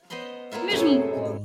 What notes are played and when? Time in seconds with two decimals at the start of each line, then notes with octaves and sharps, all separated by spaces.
0.10 B3 C5 D#5 B5 C6
0.51 A#3 B3 E4 F4 E5
0.69 F#2 A2 C3 G#4 C#5 B5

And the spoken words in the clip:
mesmo boa, Bom.